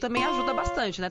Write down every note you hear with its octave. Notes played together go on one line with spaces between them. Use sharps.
F4 C#5 F5 C6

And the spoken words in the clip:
também ajuda bastante, né?